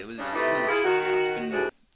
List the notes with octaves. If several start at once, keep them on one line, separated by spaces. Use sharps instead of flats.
G2 C#3 D4
C3 G3 A3 D#4 E4 B4
E4 F4 G#4
D#3 F#4
D#2 A2 C3 D4 F#4 G#4